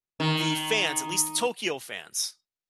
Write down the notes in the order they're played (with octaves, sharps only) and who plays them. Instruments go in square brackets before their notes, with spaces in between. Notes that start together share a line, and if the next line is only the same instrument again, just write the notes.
[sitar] D#3